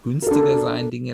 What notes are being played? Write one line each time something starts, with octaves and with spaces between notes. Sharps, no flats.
D4 A4 A#4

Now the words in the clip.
günstiger sein, Dinge